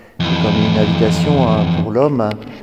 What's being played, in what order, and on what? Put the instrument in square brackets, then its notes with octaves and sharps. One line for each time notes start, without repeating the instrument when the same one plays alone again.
[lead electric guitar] F2 E3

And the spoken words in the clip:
Et comme il y a une invitation hein, pour l'homme